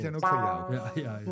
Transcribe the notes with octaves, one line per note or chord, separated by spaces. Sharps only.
F#3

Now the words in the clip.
zijn ook van jou. Ja, ja, ja.